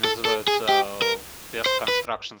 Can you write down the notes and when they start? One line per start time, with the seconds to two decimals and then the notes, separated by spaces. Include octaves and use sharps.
0.04 A4
0.25 A4
0.48 G#4
0.69 G4
1.02 A#4
1.66 C5
1.88 B4